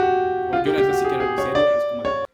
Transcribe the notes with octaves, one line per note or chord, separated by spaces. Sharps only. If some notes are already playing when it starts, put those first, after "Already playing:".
Already playing: F#4 G4
F4
G4
G4
F#4
G#4
G#4
C#5
D5
C#5